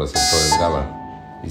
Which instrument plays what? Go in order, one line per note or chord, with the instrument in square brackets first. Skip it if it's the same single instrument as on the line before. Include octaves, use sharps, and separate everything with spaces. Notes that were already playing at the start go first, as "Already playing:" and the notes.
[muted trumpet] G#4 [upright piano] F#5
[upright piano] A5